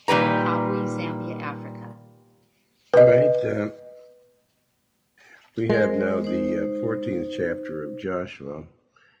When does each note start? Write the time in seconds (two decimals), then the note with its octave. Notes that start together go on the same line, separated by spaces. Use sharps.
0.08 A#2 D#3 G3 B4 A#5
2.94 B4 D#5
5.70 G#3 A#4 C5
6.24 D#4 C5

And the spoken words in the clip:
from Kabwe, Zambia, Africa. All right. Uh, we have now the uh, 14th chapter of Joshua.